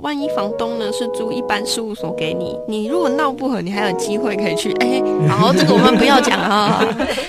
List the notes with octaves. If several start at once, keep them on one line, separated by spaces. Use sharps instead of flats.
G#2 D#3 A#3 B4 D#5
A#4 C#5
G#4 B4
G#2 F#3 B3
E2 D#3 A#3 B4 D#5
B2 A#3 A#4 C#5
C#3 F#3 B3 F#4 A#4
E4 G#4
E4 G#4
G#2 D#3 G#3 D#4 F#4
E2 B2 A#3 B3 D#4